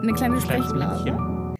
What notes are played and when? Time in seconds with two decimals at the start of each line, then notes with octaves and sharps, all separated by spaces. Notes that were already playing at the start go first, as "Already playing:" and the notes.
Already playing: B2 A3 E6
0.10 E2 D6
0.30 F#3 D6
0.49 B2
0.60 E6
0.69 A3
0.88 E2 E6
1.09 F#3
1.19 D6
1.28 B2